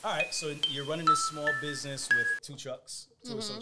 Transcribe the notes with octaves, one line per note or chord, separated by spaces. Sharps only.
D#7
G7
E6
A6
G#6